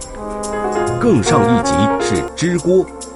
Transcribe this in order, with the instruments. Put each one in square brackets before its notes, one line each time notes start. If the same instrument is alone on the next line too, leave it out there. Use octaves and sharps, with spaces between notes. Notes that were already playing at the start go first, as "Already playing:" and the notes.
[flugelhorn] G#3
[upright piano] G#4
F#4
F4 G#4
[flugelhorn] A#3 [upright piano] F#4 A#4
[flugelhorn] C#4
[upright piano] A#4
F4 G#4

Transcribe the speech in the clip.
更上一级是支锅，